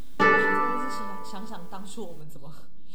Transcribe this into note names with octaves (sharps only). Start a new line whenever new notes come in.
D4 A4 B4